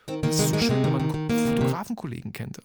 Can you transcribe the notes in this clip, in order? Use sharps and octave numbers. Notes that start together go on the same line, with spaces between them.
D#3 C4
D#3 A#3
C3 G#3
C3 G#3
A#3
C3 G#3
D#3
D#3
D#3
D#3 A#3
C3
C3